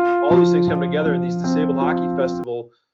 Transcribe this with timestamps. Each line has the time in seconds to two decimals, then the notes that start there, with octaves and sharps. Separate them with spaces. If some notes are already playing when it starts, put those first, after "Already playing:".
Already playing: F4
0.31 F3
0.68 F3
1.06 F3
1.44 C4
1.81 F4
2.19 F4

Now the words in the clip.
all these things come together in these disabled hockey festival